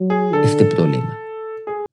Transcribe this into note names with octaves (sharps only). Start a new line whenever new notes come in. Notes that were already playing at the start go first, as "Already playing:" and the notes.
Already playing: F#3
G#4
D3 A4
G#4